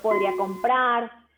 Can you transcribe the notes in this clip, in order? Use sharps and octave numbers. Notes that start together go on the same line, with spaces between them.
F#4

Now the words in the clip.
podría comprar,